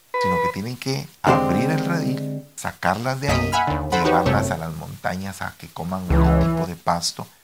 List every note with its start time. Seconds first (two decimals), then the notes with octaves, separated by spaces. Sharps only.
0.14 B4
1.27 D3 G#3 C4 G4 C5
3.28 B1 F#2 A#3 D#5 B6 D#7
3.52 E5 F#5 G#5 B5 F6
3.67 D#2 D3
3.92 A4 C5 F#5 B5
4.05 D#4 F#4 G4 B4 C#5
4.26 G1 F#2 C3 A3 C#5
6.10 C#2 E3